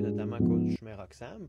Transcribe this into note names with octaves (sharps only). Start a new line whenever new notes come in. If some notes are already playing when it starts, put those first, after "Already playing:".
Already playing: G#2 G3 D4 F4 G#4
G#2 F3 B3 D#4